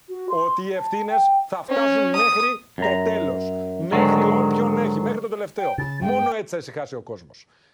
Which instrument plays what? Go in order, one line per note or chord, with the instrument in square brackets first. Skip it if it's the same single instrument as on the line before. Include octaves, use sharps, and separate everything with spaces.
[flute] F#4
C6
A5
G5
[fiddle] C#4
D#6
[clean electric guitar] F#2 A#5
G#2 D3 D#3 F#3 G#3
[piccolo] G5
[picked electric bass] C#3 [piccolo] A6
[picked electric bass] G2 G#3 [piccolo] G5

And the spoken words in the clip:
ότι οι ευθύνες θα φτάσουν μέχρι το τέλος. Μέχρι όποιον έχει, μέχρι το τελευταίο. Μόνο έτσι θα ησυχάσει ο κόσμος.